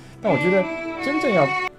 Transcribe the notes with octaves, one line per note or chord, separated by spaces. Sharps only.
D4
E4
F#4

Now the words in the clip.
但我觉得真正要